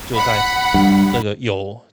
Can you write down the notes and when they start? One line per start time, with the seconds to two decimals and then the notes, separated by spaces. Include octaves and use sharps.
0.13 F#5 B5
0.74 G2